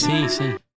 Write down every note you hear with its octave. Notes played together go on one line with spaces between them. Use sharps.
D4
E4
F#4
G4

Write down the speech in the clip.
Sim, sim.